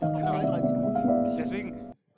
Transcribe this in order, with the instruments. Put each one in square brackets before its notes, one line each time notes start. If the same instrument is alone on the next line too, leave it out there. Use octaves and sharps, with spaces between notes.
[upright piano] D#3 D#5 F5
G3 E5 F#5
C3 D5 E5
B3 D5 E5
G#3 E5
F5
B3 D5 E5